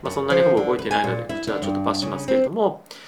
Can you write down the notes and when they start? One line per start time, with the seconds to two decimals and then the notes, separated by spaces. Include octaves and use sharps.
0.05 F#2
0.30 F3
0.57 D3
0.79 B4
0.91 G#5
1.04 A#2
1.29 E4
1.47 D3
1.62 G2
2.02 C#3
2.28 C4